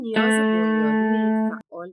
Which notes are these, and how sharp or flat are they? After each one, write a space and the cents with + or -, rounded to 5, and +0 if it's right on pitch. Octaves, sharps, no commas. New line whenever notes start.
A3 -10